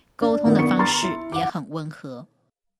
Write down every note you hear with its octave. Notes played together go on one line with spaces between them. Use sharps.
D4
D#3 B3 E4 A#4
B3 D4 C#6 C#7
A#5 C6 F6 A6
E4
F#5 D6